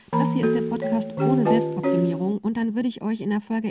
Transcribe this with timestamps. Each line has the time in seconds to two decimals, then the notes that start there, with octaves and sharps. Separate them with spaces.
0.13 E3 A#3 A#4 A#5 B5
0.43 A#3 F#4 A4
0.82 A3 C#5
1.17 D#3 C#4 G4 G5
1.45 F4 B4 D#5 G#5 A5
1.83 C#4 F#4 C#5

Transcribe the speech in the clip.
das hier ist der Podcast ohne Selbstoptimierung und dann würde ich euch in der Folge